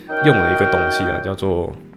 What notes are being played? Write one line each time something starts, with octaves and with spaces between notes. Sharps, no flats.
F#2 D#4 F#4 A#4 G5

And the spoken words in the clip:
用的一个东西啊，叫做